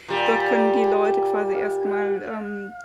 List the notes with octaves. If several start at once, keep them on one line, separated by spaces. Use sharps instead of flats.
A#2 G3